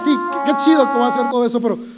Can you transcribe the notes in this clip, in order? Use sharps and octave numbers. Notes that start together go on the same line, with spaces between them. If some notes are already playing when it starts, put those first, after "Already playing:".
Already playing: F4
C#4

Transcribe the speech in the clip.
Sí, qué, chido que voy a hacer todo eso, pero,